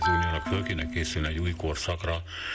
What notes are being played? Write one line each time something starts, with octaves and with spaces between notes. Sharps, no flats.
A5 E6 G6
B3